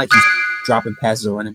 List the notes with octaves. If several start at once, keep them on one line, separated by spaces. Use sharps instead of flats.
D#6 F#6 G#6 C7 D7